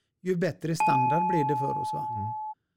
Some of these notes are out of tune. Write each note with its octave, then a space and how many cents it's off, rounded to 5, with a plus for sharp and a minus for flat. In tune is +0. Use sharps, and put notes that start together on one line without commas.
A5 -40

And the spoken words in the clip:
ju bättre standard blev det för oss. Va? Mm.